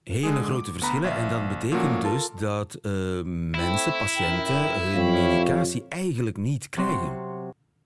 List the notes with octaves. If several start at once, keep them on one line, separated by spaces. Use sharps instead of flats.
D3 G#3 G#4
D6
D2 B3 B4 A#5 B5
A#1 E5 F5
A#2 F3 A3 A#3 C#4 F#4
F4 A4 A#4 A5
A3 C4 E4
F#2 A#4 G5
F2 G4 C#5 F5
C3 F#3 F#4 C6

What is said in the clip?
Hele grote verschillen. En dat betekent dus dat uh, mensen, patiënten, hun medicatie eigenlijk niet krijgen.